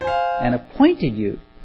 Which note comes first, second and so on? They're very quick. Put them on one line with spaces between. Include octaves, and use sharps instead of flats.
C5 G#5 F5